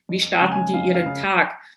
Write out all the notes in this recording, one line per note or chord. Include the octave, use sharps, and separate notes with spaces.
F2
C#3 G#3
G#5
F2 F5
F5
C#3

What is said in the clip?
Wie starten die ihren Tag?